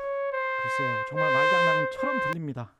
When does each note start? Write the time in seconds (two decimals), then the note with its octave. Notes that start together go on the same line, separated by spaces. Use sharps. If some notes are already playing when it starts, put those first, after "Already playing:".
Already playing: C#5
0.33 C5
1.16 C5
1.99 C5